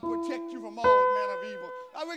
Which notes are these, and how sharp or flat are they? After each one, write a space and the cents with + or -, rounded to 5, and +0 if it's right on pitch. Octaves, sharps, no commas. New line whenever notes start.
E4 +30
B4 +35